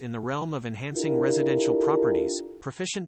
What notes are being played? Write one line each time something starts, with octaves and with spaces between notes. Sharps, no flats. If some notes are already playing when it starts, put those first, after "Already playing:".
D4 E4 F4 G4 A4 A#4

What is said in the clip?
in the realm of enhancing residential properties, proficient